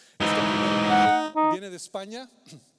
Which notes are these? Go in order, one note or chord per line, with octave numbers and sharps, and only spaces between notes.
G#2 E3 D#4
F#5
D#4